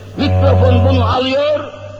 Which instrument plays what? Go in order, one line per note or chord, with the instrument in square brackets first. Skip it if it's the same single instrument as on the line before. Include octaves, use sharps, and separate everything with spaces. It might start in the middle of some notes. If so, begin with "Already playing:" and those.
[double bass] F#2